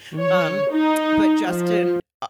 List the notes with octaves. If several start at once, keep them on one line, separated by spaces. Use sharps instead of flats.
C#5
D#4
F3